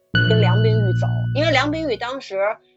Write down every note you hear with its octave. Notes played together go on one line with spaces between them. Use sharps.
A#1 F#6